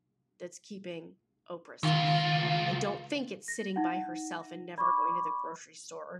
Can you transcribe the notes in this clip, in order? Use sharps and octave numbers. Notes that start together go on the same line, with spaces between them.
C#2 D#3 F4
A#6
D#4 F#5
D5 B5 C#6 D6